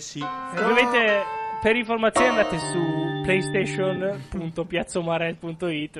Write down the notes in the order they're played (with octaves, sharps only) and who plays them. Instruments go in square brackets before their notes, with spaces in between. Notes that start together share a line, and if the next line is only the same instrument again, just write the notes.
[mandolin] C4 C5 F#5
A4 B4 E5 F5
D5
A4 C5
[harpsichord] D#4 [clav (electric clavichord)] F4 C#5 E5 [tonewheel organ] A#4 C5 F#5
[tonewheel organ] D3 G4 A6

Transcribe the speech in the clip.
sì. Però- Ovviamente per informazioni andate su playstation.piazzomarel.it